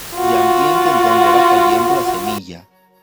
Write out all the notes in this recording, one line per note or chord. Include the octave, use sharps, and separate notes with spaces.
F4 F#4